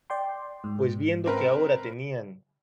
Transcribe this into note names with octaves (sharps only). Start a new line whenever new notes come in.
D5 G5 C6
G#2
C4 A#4 B4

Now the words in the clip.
Pues viendo que ahora tenían